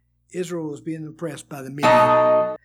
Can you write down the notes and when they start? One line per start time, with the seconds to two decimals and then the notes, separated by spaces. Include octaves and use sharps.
1.83 B2 F#3 D#4 A4 D#5 A#5